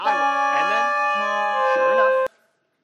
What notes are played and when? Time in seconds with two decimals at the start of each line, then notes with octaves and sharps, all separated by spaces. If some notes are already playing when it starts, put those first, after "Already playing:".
0.05 C#4 D5 G#5
1.17 G#3
1.54 C5